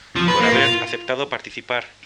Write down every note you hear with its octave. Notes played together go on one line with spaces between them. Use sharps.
F3
B4
A#3
F4